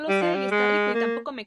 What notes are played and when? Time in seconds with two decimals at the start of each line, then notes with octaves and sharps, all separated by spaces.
0.08 G3
0.22 F3
0.34 G3
0.51 G#3
0.94 A#3